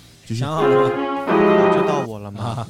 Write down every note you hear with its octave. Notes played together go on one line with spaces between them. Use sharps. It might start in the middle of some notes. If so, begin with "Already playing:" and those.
C4 F4 G#4
C#4
F3 F#3 G#3 E4 G4 D#5